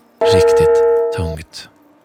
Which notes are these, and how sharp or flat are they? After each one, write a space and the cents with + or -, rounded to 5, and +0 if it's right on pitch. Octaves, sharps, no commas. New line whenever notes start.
A#4 +0 E5 +0 A5 -35